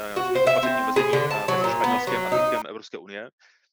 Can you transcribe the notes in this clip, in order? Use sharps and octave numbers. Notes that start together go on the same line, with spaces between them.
F#4
C5
E5
C4
G#4
D3
A5
F#3
A#2
B3
F#3
D#4